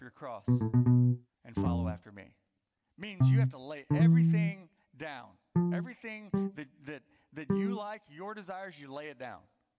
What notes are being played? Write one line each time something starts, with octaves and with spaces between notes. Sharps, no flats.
B2
A2
B2
B2
G2
F2
C3
D3
E3
F3
G3
G3